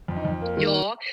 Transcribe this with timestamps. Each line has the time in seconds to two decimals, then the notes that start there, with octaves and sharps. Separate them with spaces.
0.08 F2
0.17 D#4
0.25 F2
0.41 A#3
0.57 D#3